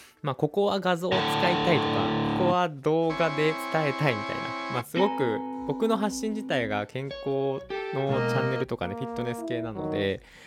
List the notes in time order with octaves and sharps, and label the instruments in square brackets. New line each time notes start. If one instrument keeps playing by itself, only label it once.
[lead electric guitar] A2 D3
[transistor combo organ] C4 E4 C#5 G#5
[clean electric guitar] C4 F#4 A4 B4 G#5 A#5
[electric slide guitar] C#5
[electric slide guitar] G4 [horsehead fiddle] A4
[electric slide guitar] B2 G#3 [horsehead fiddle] A#3 D#5
[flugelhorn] A#3
[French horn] E4
[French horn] D#3 [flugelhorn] F#3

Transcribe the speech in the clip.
まあ、ここは画像を使いたいとか、ここは動画で伝えたいみたいな。まあ、すごく僕の発信自体が健康のチャンネルとかね、フィットネス系なので、